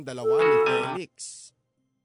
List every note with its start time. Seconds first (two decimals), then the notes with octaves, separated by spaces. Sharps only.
0.22 A4
0.39 C#3 G#3 F#4
0.66 C3 G3 G#5
0.84 C3